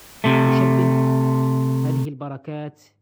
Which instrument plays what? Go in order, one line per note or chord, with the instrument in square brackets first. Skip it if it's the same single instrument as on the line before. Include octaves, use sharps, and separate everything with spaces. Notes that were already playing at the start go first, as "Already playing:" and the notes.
[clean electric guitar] C3 A3